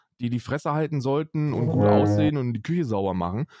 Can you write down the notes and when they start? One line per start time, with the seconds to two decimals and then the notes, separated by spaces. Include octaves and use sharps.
1.50 G#2
1.57 D#3
1.65 E3
1.72 G#2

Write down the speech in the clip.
die die Fresse halten sollten und gut aussehen und die Küche sauber machen.